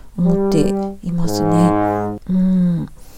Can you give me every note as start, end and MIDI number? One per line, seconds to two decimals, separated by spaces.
0.25 0.89 55
1.26 2.15 44